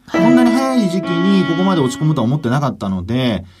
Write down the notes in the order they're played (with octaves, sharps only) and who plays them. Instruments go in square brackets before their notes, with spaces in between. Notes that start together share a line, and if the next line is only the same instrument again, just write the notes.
[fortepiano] E4 E5
[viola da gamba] C#4